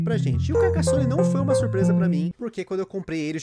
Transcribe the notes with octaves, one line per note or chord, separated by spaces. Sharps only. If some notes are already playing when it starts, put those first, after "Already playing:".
Already playing: E3
C3
F2
F2 A#4
E3
C5
C3
F3 C5
A2
C5
A2
F3
F3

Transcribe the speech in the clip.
pra gente. E o Carcassonne não foi uma surpresa para mim, porque quando eu comprei ele eu